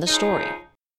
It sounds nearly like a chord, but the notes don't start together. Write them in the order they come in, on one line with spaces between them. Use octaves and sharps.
D#4 C#3 F3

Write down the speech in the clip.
the story.